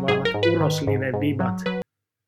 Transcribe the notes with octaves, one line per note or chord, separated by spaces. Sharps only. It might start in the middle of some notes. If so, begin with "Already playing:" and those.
Already playing: F#3
G#2 G#4
A#4
G#2
B4
D#3
G#2
G#2
F#3
F#3 B4